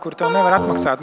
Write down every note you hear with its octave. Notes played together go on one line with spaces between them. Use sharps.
A#4
F2